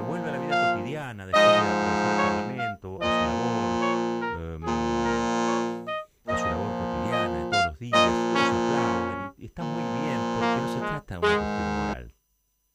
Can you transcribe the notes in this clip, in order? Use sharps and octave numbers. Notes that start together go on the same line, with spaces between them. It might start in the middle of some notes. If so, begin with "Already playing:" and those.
Already playing: A#2 F3
F5
G#2 F3 D#5
C#5
F5
A#2 F3 D#5
C#5
A#4
A#2 F3 G#4
A#4
C#5
D#5
A#2 F3 D#5
D#5
F5
A#2 F3 D#5
C#4
C#4
A#2 F3
A#3
G#3
G#2 D#3 G#3